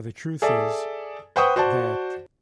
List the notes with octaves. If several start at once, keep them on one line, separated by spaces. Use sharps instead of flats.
G#4 A4 D5 E5
B4 C5 F#5 G5 C#6 D#6
F#4 C5 D5 A5